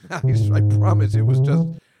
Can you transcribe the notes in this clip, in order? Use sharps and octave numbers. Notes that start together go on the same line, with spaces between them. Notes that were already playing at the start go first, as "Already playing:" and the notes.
C3
A2
G#2
A2
C3
C#3
E3